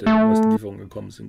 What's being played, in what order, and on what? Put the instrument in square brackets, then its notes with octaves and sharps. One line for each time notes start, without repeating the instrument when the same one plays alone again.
[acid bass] A3